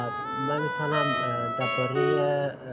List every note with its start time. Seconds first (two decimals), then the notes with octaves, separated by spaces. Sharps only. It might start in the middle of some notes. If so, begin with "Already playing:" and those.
Already playing: G#4
0.25 A4
0.58 B4
0.92 D#5 E5
1.61 C#5 E5
1.95 F#4 D#5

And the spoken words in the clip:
من می‌تونم درباره